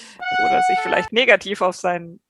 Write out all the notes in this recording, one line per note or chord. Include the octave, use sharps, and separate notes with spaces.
F#5
A4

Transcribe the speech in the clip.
Oder sich vielleicht negativ auf sein.